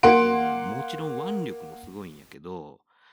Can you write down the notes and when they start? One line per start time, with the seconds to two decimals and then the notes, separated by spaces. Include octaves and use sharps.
0.03 A#3 F#5 C6 D7